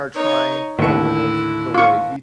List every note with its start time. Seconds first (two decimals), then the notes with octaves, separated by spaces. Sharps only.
0.15 D#4 C#5
0.79 D#2 A2 D3 E4 C#7
1.74 F4 C#6